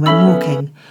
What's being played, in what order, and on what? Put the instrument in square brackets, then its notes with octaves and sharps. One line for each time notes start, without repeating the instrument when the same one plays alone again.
[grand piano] C#4 [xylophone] A4 E5 B5 E6
[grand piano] B3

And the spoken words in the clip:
when walking,